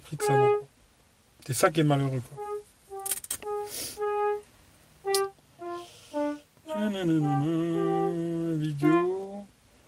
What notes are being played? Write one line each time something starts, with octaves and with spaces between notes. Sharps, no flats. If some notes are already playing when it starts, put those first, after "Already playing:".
G#4
G#4
G4
G#4
G#4
G4
F4
D4
D#4
G4
G4
F4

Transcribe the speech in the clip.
prix que ça vaut. C'est ça qui est malheureux, quoi. Vidéo.